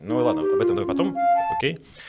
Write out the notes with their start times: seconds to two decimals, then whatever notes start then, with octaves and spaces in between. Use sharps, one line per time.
0.09 D#4
0.41 G4
0.60 F4
0.87 C#4
1.15 F5
1.36 A5